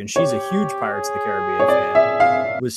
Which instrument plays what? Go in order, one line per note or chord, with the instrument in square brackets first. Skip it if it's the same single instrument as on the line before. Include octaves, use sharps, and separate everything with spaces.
[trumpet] G4 [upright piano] C#5
[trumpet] G#4
[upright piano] C#5
D5
E5
F5